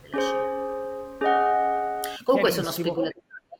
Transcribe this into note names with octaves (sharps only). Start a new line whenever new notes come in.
C#4 G#4 C5
C#4 G#4 D#5 F#5